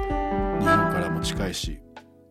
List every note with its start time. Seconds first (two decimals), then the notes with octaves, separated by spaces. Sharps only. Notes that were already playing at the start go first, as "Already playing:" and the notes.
Already playing: G4
0.10 D4
0.31 G3
0.53 E3
0.65 E4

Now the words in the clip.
日本からも近いし